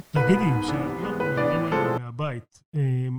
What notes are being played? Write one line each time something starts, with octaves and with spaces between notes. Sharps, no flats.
C2 B4
B2 B3
G#2
E3 B3 D4
C3
G#3 B3
A2 B4
E3 B3 D4 D5
A2
F3 G#3 C4 A4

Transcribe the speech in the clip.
תגידי, שאם אנחנו מדברים על אה, מהבית, אה,